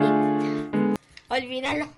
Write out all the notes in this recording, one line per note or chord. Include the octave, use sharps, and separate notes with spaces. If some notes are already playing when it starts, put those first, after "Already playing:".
Already playing: D3 A3 D4 F4 G#4
D3 G#3 B3